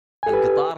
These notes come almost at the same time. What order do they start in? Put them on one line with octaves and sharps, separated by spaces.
G#5 A4 G4 B4